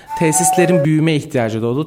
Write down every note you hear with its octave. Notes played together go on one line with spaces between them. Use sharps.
A5
F#5
C#5